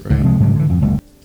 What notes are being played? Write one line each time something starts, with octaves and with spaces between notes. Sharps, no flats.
C#2 D3
C3 F3 G#3
G#2 C#3 F#3 G3
D3 E3
F2
F#1 C#2